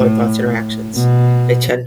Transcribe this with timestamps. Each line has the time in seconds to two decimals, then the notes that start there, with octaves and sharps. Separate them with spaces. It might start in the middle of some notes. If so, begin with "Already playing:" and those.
Already playing: A2
0.95 B2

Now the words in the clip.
our thoughts, and our actions may tend